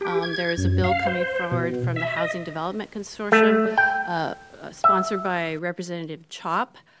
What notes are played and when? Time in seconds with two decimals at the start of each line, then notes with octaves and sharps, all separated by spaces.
0.01 G4
0.22 G#6
0.58 F#2
0.84 F5
1.07 C5
1.51 B2
1.96 E5
2.16 D#5
3.32 A3
3.78 G5
4.84 E5